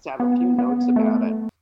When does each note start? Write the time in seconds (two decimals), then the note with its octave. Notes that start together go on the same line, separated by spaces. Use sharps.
0.20 B3
0.58 B3
0.96 A3